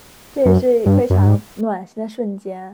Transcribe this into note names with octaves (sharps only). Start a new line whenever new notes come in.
F#2
G2
F#2
G2
G#2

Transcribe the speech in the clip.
这也是非常暖心的瞬间。